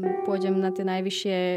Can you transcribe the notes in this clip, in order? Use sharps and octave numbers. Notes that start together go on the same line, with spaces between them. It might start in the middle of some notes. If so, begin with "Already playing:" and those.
F#4 G4